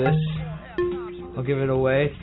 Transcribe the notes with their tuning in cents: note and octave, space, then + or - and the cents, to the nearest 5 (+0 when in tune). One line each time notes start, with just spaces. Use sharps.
D#3 +5
F4 +25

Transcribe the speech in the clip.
this. I'll give it away. It's